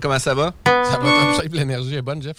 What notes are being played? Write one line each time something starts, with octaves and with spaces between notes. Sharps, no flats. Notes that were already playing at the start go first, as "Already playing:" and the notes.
B3
D4 C#6